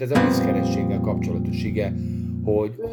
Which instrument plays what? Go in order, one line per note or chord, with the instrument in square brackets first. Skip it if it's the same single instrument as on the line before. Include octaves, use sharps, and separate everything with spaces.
[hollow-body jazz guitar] F2 A#2 G3 B3 C4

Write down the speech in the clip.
ez a vízkerességgel kapcsolatos ige, hogy, Mhm.